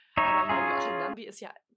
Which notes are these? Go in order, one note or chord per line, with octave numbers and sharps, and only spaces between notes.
D#4 C#5 E5
C#4 F4 G#4